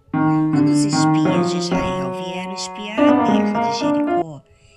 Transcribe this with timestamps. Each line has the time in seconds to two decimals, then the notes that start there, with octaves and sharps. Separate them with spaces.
0.14 D#3
0.53 D3
0.93 D#3
1.25 F#3
1.32 F3
1.71 F#3
2.98 D4
3.09 B3
3.19 A#3
3.28 G#3
3.55 A#3
3.81 D4
4.07 F4